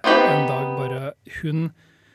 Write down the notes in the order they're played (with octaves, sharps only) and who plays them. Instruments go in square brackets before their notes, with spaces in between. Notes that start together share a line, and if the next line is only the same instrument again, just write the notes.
[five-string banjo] B3 C4 D#4 G4 B4